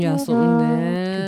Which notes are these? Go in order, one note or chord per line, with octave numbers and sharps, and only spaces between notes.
C#4
A#3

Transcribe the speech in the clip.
いやそうね。